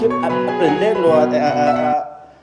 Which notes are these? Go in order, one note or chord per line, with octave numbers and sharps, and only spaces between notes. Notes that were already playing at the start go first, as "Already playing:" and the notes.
Already playing: B2
C#5 C#6
F#3 B4 B5
G#4 G#5
F#5
F#3 G#4 G#5
B4 B5
B2
B2 F#5
E5
F#5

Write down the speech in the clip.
aprenderlo a,